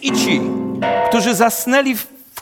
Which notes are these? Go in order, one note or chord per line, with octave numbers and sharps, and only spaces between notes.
C2 G#2 A3 C4 F#4
B4 D5 E5 F5 A#5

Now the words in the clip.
i ci, którzy zasnęli w